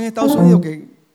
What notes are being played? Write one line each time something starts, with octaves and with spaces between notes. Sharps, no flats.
C#4
D4
F3